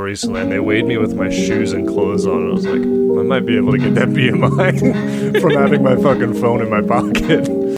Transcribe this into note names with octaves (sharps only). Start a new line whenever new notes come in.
A#3
C#4
E4
A#4
A#3
C#4
G3
A#3
E4
G#4
G3
A#3
G3
B3
G4
A#4
G3
B3
C#3
G#3
D#4
G4
C#3
G#3
G#3
C#4
G#4
B4
G#3
C#4
G#3
D#4
A#4
C#5
G#3
D#4
A#3
C#4
G4